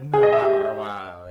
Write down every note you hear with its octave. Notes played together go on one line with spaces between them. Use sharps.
G#4
D#5
E5
G4